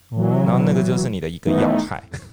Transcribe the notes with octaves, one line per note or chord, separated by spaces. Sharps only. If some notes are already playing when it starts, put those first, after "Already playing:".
E3 F#3
D#3 E3 A3 B3 D#4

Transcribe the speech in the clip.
哦，然后那个就是你的一个要害。